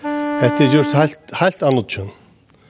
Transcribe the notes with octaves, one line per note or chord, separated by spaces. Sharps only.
D4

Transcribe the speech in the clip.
det er gjort helt, helt annet kjønn.